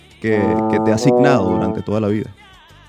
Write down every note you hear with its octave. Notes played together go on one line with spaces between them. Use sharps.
A2
B2
A2